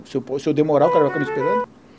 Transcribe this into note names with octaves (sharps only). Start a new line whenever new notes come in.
B4
F#4
A4
B4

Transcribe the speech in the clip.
Se eu, se eu demorar, o cara vai ficar me esperando.